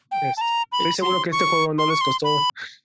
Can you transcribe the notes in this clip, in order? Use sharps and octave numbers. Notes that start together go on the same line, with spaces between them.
G5
A5
A#5
B5
C6
C#6
C6
C#6
C6
B5